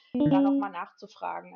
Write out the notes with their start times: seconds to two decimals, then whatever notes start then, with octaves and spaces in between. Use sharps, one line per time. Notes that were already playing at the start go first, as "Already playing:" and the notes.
0.15 B3
0.20 D4
0.26 D#3
0.31 C#4